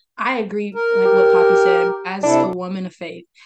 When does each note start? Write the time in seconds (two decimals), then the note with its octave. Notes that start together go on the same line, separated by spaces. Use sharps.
0.75 A#4
1.06 G4
2.23 C3 D4 E4 A4